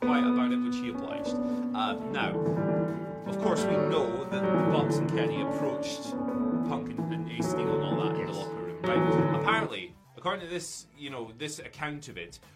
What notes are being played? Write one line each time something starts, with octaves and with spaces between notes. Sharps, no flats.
B3
C#4
D4
B3
A3
A3
G3
E3
D3
E3
G3
E3
G3
A3
G3
F#3
G3
F#3
E3
D3
E3
D3
E3
D3
C#4
D4
C#4
B3
C#4
B3
A3
E3
E3
E3
F#3
D3
D3
E3
F#3
E3
D3
E3
D3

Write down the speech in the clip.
quiet about it, which he obliged. Uh, now, of course, we know that the Bucks and Kenny approached Punk and, and Ace Steel and all that in the locker room, right? Apparently, according to this, you know, this account of it,